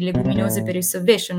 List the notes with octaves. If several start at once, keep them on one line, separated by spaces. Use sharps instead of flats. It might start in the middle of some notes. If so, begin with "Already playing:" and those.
B2
C3
A2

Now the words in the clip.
leguminose per il salvation,